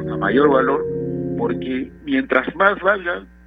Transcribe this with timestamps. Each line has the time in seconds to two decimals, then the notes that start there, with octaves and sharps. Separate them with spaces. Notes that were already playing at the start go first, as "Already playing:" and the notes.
Already playing: D#2 D#3 F#3
0.28 A#4
0.83 F2 C#3 F3